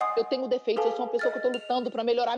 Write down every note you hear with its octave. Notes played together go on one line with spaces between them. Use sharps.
D#5 F#5 G#5 C6 D#6
G#4 A4 B4 F5 G#5 A5
D#5 F6 A6
F7